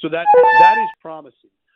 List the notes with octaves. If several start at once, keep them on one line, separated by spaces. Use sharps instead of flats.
G#5
B4
A5